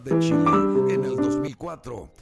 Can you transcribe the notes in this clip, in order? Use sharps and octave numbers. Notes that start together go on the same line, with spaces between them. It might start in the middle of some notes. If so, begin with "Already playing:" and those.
E3
D4
D6
G3 E6
C3
C3
D4